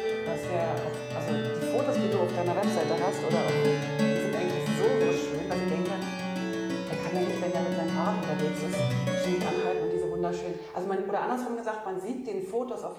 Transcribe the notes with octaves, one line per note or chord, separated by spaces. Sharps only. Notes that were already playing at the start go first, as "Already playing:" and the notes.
Already playing: A3 G4
B2
D4
B2
A3
B2
D4
B2
A3
B2
D4
B2
A3
B2
D4
B2
A3 F#4
D3
C#4
D3
A3 G4
D3
C#4 A4
D3
A3 C#5
D3
C#4 F#4
D3
A3 F#4
D3
C#4
D3
C#4
F#3
E4
F#3
C#4 G4
F#3
E4 A4
F#3
C#4 B4
F#3
B4
E4
D5
F#3 C#5
B4
C#4 C#5
F#3
E4
F#3
B3
F#3
D4
F#3
B3 D5
F#3 B4
D4 C#5
F#3 B4
B3 A4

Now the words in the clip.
du hast ja auch, also die Fotos, die du auf deiner Webseite hast oder Mhm. auf, die sind eigentlich so, so schön, dass ich denke, der kann ja nicht, wenn der mit seinem Fahrrad unterwegs ist, Mhm. ständig anhalten und diese wunderschönen, also man, oder andersrum gesagt, man sieht den Fotos auf